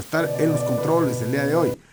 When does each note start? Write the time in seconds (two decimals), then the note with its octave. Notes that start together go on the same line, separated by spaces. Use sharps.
0.13 D5
0.20 B2
0.35 D5
0.49 B2
0.56 D5
0.78 B2 B4
1.07 B2
1.35 B2
1.53 B4